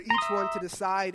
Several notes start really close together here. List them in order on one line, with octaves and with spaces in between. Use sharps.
A#5 C6 D#6 E5